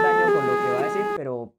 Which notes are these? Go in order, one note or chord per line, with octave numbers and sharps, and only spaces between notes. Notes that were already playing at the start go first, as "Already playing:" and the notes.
Already playing: A4
G#4
G#4